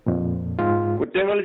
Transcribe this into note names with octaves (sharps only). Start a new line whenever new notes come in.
F2 A#2
G#2 G#3 F4